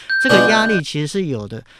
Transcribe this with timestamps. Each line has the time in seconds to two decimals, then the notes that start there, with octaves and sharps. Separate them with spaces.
0.10 G6
0.29 B2 G#3 B3 D4 F4 G6
0.50 F#6